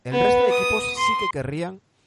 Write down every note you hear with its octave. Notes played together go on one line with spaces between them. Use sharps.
B3
D#6
C6